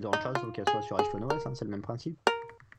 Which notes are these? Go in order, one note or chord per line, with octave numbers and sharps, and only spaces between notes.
D#4
F4
G#4
G#4
A#4
A#4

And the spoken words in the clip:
dans le cloud, sauf qu'elle soit sur iPhone OS, hein, c'est le même principe.